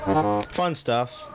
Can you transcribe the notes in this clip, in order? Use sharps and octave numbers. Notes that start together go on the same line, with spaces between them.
G2
D#3
G#2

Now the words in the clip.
Fun stuff,